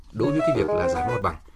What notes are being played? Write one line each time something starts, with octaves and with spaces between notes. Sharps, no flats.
C#5
E5
D#2
G#3
C4
B3
B4